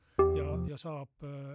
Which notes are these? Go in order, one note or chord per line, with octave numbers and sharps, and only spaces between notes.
E2 G4
C3 F3